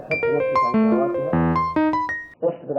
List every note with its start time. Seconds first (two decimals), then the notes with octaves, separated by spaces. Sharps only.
0.11 D7
0.23 A#4
0.40 C5
0.56 C6
0.74 A3
0.92 F4
1.14 C5
1.33 E2
1.56 C6
1.76 D#4
1.93 B5
2.09 A#6